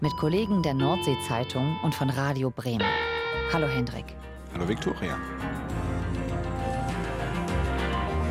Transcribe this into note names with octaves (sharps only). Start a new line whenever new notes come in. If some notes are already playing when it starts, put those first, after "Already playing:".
A#1 E2 F3 B5
F#2 C#3 F4 A4
A#4 A5
G1 E3
G#6
D6 F6 G#6 A#6 B6
D#1 F3 G#3 C#4 F#6
F2
C4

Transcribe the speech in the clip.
Mit Kollegen der Nordsee-Zeitung und von Radio Bremen. Hallo Hendrik. Hallo Viktoria.